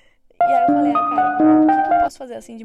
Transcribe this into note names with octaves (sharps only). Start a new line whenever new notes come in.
F5
D4
D#6
F#5
D#4
G5
F5